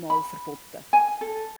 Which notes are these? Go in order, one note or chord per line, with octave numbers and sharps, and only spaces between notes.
B5
G#5
A4